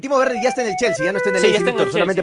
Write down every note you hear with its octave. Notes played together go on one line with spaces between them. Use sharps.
E5
F#5
G5
F#5
F#5
E5
C5
B4
G4
G4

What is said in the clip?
Timo Verde ya está en el Chelsea, ya no está en el sí, Víctor, solamente